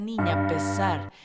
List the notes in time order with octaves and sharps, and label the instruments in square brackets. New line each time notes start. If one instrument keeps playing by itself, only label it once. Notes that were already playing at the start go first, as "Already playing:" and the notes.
[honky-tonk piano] G2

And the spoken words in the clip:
niña, a pesar